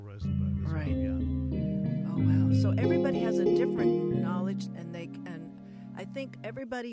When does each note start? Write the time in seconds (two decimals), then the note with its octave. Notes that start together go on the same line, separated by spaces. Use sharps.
0.21 F2 C#3 G3
0.54 F2 C#3 G3
0.86 D#2 C#3 G#3 C4
1.20 D#2 C#3 G#3 C4
1.52 C3 D#3 G3 A#3 D#4
1.84 C3 D#3 G3 A#3 D#4
2.16 G#2 D#3 G3 C4
2.48 G#2 D#3 G3 C4
2.81 D#3 G3 C4 F4 G#4
3.13 D#3 G3 C4 F4 G#4
3.46 D#3 G3 A#3 F4 G#4
3.78 D#3 G3 A#3 F4 G#4
4.11 C3 G3 A#3 C#4